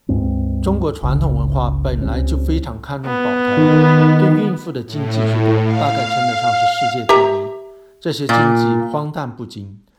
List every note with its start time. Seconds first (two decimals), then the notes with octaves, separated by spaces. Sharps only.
0.09 C#2 G2 G#3 C4
1.03 G1 C#2 G2 C#3
2.01 C#2 G3 C4 C#4
3.05 B3
3.57 D#3
4.86 A2
5.64 F5
7.09 G4 E5 A#5
8.29 A#2